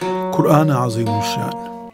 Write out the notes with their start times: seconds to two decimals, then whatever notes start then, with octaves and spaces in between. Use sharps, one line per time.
0.01 F#3
1.06 A#3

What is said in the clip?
Kur'an-ı Azimuşşan